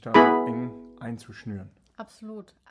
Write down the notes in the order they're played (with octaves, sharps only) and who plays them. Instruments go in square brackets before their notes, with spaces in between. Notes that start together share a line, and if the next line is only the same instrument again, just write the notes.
[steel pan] B3 E4 G#4 B5